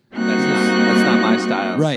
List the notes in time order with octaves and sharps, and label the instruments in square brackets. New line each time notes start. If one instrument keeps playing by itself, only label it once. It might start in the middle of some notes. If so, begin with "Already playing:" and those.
[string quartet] G3 A#3 C4 D#4 F#4 F#6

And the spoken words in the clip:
that's you not that's not my style. right.